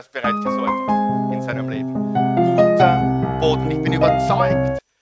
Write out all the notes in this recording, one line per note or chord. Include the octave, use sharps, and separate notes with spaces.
G#3 D#6
C4 C#6
C4 C6
G#3 G#5
C3
C4
C3
C3
G#3
C3 F#5
F3 F5
G#3 D#5
C2 F#5
C3
C2
C3
D#3
C2
D#5
C3 F5
C2
C#5
C2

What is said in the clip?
ist bereit für so etwas in seinem Leben? Guter Boden. Und ich bin überzeugt,